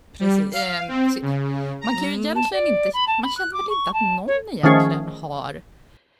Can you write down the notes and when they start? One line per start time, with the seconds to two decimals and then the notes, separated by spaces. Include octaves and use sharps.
0.19 G3
0.53 F5
0.88 C4
1.22 C#3
1.81 A#5
2.35 A5
2.53 D5
2.94 B5
3.07 A5
3.23 B5
3.37 F#6
3.53 D6
3.70 C#6
3.94 A5
4.27 C#5
4.63 D#3 F3 A3 C#4 G#4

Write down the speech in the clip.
Precis. Eh, man kan ju egentligen inte, man känner väl inte att någon egentligen har